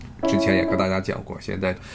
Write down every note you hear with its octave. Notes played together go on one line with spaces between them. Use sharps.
C#4 E4
C#4 E4